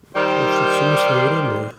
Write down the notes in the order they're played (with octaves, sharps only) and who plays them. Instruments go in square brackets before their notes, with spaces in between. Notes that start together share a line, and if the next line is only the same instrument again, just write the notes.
[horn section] D#3 G3 C5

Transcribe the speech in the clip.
Слушайте, всему свое время.